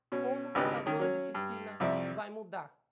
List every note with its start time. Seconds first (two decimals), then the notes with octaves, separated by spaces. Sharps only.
0.12 B2 C#4
0.55 G#1 C#2 D4 G4 B4 D#5
0.86 D#3 C#4
0.99 F#3 C#4
1.35 G2
1.80 C2 F2 D5 E5